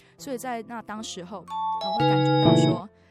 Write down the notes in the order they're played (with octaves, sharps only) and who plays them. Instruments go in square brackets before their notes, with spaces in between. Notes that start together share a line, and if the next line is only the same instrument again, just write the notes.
[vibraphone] A5 C#6
[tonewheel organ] E5 [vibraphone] G#5
[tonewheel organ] C#3 D#4 [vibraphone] B4 G#5 [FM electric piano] F6
[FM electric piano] A#2 E3 A3